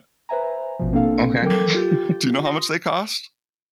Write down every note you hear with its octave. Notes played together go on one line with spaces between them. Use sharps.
B4 C5 E5 G#5 A#5
A1 B2 F3
A#3 C4 D4 A4 F5
F#3 A4 A#4 G5 D6
F4 G4 G6 A6
C6 D#6 A#6